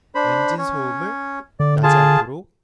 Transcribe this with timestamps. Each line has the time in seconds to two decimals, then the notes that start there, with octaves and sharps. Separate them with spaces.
0.15 D4 C5 B5
0.58 C#4 C#5
1.60 D3 D5
1.83 F4 G#4 A5